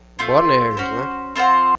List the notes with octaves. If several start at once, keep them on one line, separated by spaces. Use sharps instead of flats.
A3 C4 F4
C#4 F#4 C5
C4 F4 C5 F#5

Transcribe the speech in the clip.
Bonerges, né?